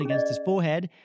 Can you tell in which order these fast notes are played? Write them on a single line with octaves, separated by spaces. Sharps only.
G#4 C#4 D#5 D5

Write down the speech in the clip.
against his forehead,